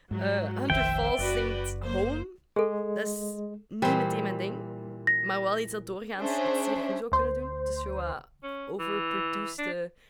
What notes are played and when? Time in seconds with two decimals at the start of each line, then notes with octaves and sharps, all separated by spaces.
0.11 G#2 F#3
0.70 F1 A#1 D#3 C5 E5 G5
1.18 F#1 F#4 B4 D5
1.84 A#3 C5
2.56 G#3 G#4 A4
3.82 A#2 E3 G3 C5
5.07 A#6
6.18 C#4 D4 G#4 C5 E5
7.12 D2 C5
8.43 C#4
8.79 E3
9.58 D4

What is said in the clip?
Hunter Falls zingt Home. Dat is niet meteen mijn ding, maar wel iets dat doorgaans het zeer goed zou kunnen doen. Het is zo wat overproduced,